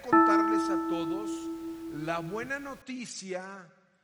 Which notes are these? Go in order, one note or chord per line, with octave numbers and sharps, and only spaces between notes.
E4 A5 E6 A6